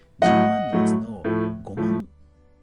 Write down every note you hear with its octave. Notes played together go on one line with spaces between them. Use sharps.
A2 F#3 A3 D#5 F#5
A2 F#3 A3
A2 F3 A3
A2 F3 A3